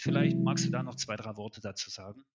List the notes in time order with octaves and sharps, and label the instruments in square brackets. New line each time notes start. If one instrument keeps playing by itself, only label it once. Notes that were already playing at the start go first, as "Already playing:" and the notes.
[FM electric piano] C3 E3 F#3 G#3 E4